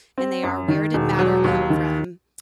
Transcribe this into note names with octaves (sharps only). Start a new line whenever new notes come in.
C4
F#2
D#3
E1
F#3
D#2
D#3